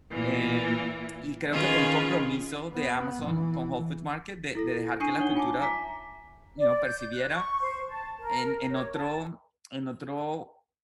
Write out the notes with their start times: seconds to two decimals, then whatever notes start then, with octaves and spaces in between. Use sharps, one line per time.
0.11 A#2 E3
1.50 D#3 C#4 F4 G#4 B4
2.73 B3
3.22 E3
4.55 E4 A4 A#6
5.00 D4 G#5 C#6 D#6 C7 D#7
5.19 D4 D#4 C#5 F#5 G7
5.35 F4 G#5 A5 D6
5.59 E5 G#5 A#5 D6 B6
6.59 D5
6.84 G6
7.13 F#6
7.33 C#6
7.61 C5
7.87 A5
8.20 A#4
8.70 C#5
8.94 A5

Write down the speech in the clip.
eh, y creo que fue un compromiso de Amazon con Whole Foods Market de, de dejar que la cultura you know, percibiera en, en otro, en otro